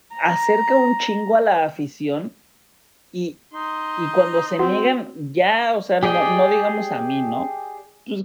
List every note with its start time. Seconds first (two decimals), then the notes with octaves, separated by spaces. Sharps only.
0.14 A#5
3.54 D#4 C6
4.59 C4 F#4 F#5
6.03 G4 G#4 D5 D#5 G5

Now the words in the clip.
acerca un chingo a la afición y, y cuando se niegan, ya, o sea, no, no digamos a mí, ¿no? Pues